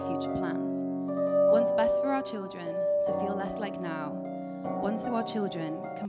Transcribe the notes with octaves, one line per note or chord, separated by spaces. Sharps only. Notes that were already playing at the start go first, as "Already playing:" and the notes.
Already playing: F#2 C#3 F#3 D#5
F5
E5
D5
D#5
D5
B2 G3
D5
F#2 D#3 F#3
D#5
E5
F5
C3 D#3 F#3
F#5
F5